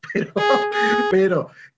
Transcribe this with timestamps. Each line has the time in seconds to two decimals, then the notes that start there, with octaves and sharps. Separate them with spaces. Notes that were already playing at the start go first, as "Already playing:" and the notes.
0.38 G#4
0.73 G#4